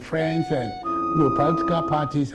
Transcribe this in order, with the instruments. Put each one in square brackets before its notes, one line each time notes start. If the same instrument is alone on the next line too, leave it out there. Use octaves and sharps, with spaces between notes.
[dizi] F#5
[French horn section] F2 C#4 E4 [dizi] D#6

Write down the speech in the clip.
friends and you know, political parties